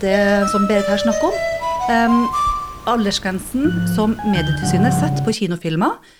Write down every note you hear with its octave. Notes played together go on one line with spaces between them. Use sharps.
D#5
E6
D5
D#5
E5
B5
F#5
C6
D6
G#2 F3 F#6
G#5
D2 D3 D#3 G6
G#2 C#3 F3 G3 D4 F#5
C#3